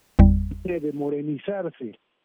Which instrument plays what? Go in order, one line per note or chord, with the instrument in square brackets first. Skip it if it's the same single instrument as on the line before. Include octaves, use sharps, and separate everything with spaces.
[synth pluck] G1 E2 G3